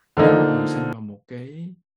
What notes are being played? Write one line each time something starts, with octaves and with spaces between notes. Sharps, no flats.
D3 F3 A#3 D#4